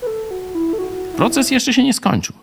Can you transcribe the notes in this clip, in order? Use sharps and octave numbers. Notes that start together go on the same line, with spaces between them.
B4
A4
F#4
E4
A4
F#4
E4